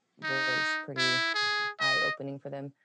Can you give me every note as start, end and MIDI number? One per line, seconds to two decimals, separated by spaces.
0.23 0.82 63
0.97 1.30 64
1.34 1.69 68
1.80 2.11 75